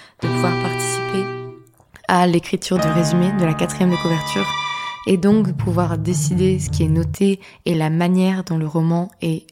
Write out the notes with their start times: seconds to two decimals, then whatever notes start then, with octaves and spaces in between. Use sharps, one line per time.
0.23 B2 E4 G4
2.76 D2 D#5
3.90 B5 D6
5.32 C#3 E3 G#3 A3
5.59 D2 A2
6.11 D3 E3
6.31 F#2 D3 F3 D4
6.64 A1 F2 D3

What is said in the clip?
de pouvoir participer à l'écriture du résumé de la quatrième de couverture et donc pouvoir décider ce qui est noté et la manière dont le roman est